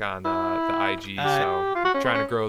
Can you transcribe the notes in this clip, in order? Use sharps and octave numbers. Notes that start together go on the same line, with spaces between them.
E4
G4
F4
F#4
C#4
C4
C#4